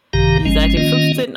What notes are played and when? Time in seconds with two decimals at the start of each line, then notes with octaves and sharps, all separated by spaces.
0.13 A#1 G2 C3 D#3 G4 A#5
0.45 G#1 F3 G#3 C#4
0.77 D#3 A#3 C#4 F4 D#5